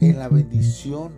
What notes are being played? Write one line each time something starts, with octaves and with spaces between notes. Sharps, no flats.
E3
D3
A2
A#2